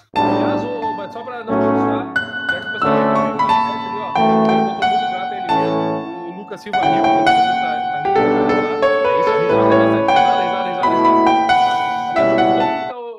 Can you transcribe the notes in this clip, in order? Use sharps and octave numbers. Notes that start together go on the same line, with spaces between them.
B1 A2 G3 D4 A5
A5
B1 A2 F#3 A3 C#4
F#6
F#6
D2 D3 A3 C#4 E6
C#6
B5
A5
F#2 E3 A3 G5
G5
F#5
A2 E3 A3 C#4 A5
F#5
D2 C#3 F#3 C#4 E4 G5
G5
F#5
G4
B1 B2 G3 B3 D4 A4
A4
C#5
B4
A4
A1 A2 G3 C#4 E4 B4
C#5
G5
F#5
B2 A3 E4 B5
B5
G5
F#5
C#2 B2 G3 C#4 E4 E5
F#5
A5